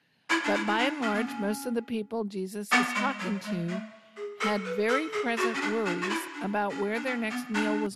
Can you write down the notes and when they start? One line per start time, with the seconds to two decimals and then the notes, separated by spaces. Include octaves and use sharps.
0.30 E4
0.44 D4
0.54 E4
0.67 E4
0.78 D4
1.03 C#4
1.14 B3
1.27 C#4
2.72 B3
2.95 G#3
3.20 F#3
3.44 G#3
3.69 A3
4.17 G#4
4.41 A4
4.65 B4
4.89 A4
5.13 G#4
5.37 F#4
5.55 C#4
5.61 D4
5.86 D4
6.02 F#4
6.10 E4
6.34 D4
6.70 C#4
6.95 D4
7.06 C#4
7.31 B3
7.55 D4